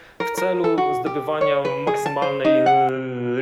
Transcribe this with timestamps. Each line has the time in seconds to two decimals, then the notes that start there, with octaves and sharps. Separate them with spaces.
0.20 A#4
0.37 A#4
0.64 A4
0.78 F#4
1.06 G4
1.41 C#5
1.65 B4
1.87 G#4
2.06 A5
2.22 C5
2.45 D#4
2.66 F#5